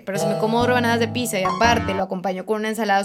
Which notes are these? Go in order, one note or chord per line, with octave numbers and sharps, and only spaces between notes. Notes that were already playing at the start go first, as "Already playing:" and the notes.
D#3 E3
G#2 A3 C#4
F#3 C6 C#6
E2 G2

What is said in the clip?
Pero si me como dos rebanadas de pizza y aparte lo acompaño con una ensalada